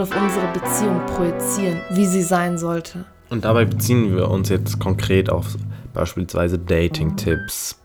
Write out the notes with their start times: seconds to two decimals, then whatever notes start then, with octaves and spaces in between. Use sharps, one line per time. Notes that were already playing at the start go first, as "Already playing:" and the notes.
0.11 C4 E4 F#4 G4 A4
0.62 B2 G3 B3 C#4
1.59 E5
3.46 G#2 B2 D#3 F#3
6.91 D#3
7.05 G3
7.17 A2
7.31 G6